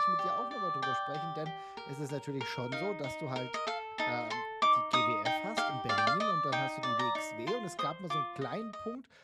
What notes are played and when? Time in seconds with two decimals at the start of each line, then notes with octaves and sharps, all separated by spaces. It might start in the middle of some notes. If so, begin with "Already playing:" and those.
Already playing: D5
0.19 G4
0.51 D5
0.82 D5 G5
1.14 G4
1.46 G4
1.77 A#4
2.09 A#4
2.41 A#4
2.72 D#4 F5
3.04 D#4
3.36 A#4
3.54 D#5
3.67 A4 F5
3.98 D#4 A5
4.30 A4 C6
4.62 D#4 D6
4.93 D#4 D#6
5.25 D#4 G5
5.57 G4 F5
5.89 D5 F5
5.98 G5
6.07 F5
6.20 D5 D#5
6.52 D#4 G5
6.83 D5
6.99 A#5
7.15 D#4
7.47 F4 C6
7.79 C5 D#6
8.10 F4 D6
8.41 D#5
8.73 D#5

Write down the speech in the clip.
ich mit dir auch nochmal drüber sprechen, denn es ist natürlich schon so, dass du halt ähm, die GWF hast in Berlin und dann hast du die WXW und es gab mal so einen kleinen Punkt,